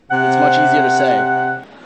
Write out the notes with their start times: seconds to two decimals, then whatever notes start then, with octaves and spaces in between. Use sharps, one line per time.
0.11 C3 F#5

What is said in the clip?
it's much easier to say.